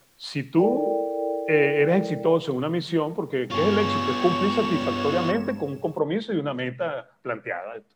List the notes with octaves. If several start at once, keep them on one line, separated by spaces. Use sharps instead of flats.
E4 A4 A#4 D5 G5
G2 B3 F4 G#4 C#5 C#6 E7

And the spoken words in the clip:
si tú eh, eres exitoso en una misión, porque ¿qué es el éxito? Es cumplir satisfactoriamente con un compromiso y una meta planteada.